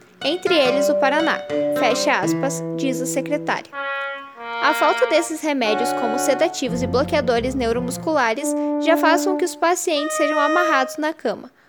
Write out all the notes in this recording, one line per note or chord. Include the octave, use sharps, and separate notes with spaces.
F#5
F4
G3
F#5
D3
C4
G3
E3
C#4
A#3
D3 C#4 F#4 F#5 F#6
F#1 F3
C#2 A#2
A#2 F3
D4
D#5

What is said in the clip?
entre eles o Paraná. Fecha aspas, diz a secretária. A falta desses remédios, como sedativos e bloqueadores neuromusculares, já faz com que os pacientes sejam amarrados na cama,